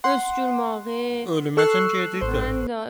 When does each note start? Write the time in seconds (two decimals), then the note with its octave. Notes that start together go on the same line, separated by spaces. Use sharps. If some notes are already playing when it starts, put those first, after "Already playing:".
0.04 F#5 C6
1.57 A4 C#6 E6 F#6 C7
2.21 A1 C5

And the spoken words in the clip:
öskürməyi. Ölüməcən gedir də. Mən də